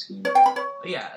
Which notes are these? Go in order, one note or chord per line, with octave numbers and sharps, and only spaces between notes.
C#5
G5
B5
C#5